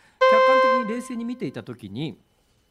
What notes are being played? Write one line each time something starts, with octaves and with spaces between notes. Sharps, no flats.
C5